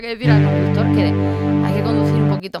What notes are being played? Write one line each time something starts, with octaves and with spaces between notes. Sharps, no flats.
G2 D3